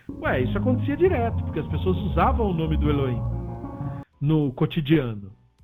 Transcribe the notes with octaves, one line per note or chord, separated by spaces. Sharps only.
C#4
G#1
G#3
G#2
C#4
D#3
F2
F2
A#3
D#3
F2
C#3
C#2
C#2
A#3
C#3
C#2
A#2
C#4
A#1
F3
A#2
C#4
C#3